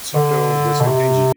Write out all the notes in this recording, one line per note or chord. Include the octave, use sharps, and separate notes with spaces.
D3
B2
C3